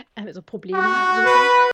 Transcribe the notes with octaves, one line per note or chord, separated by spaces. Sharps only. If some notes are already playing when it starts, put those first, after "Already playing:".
F#4
B4